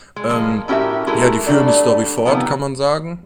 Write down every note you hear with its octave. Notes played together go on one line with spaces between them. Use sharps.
G#3
F3 G#3 A#3
A2 C#4 F#4 G4 A#4 E5
G#3 E4 F#4 G4 A4 A#4
F#3 G3 A3 D4 A4 D5
C3 D#3 F3 B3